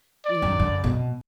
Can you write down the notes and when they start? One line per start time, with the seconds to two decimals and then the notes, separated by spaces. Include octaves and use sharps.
0.26 D5
0.42 F#2
0.59 F#2
0.84 B2